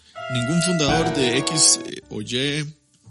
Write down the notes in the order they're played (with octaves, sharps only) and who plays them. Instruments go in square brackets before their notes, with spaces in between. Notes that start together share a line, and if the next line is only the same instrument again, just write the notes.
[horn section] E5 F5
[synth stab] A#1 F#5 G5 [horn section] D3 F#3 A#3 [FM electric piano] E4
[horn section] B2 C#5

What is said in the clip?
ningún fundador de X eh, o Y